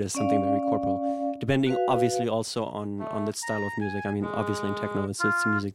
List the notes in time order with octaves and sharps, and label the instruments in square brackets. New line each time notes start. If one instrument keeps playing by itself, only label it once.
[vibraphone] C#4 D5 F5
F#4 B4 F5
[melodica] A3
A#5
G#5
G#3
F4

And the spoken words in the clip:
as something very corporal depending obviously also on on the style of music. I mean obviously in techno it's it's music